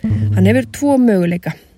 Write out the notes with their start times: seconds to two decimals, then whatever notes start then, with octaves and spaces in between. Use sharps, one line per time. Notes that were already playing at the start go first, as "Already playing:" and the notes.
0.04 A3
0.10 G#2
0.16 A3
0.22 G#2